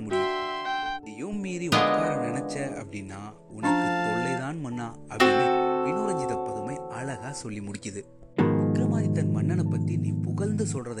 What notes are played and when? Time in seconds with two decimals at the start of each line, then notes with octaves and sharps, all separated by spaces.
0.11 F#4 E5 G5 C6 E6
0.65 G5
1.72 D3 G#3 B3 F4 A#4 D#5
3.63 F3 C#4 D4 F5 A5 A#5
5.20 C4 F#4 A4
8.38 G#2 B2 D#3 F3 G#3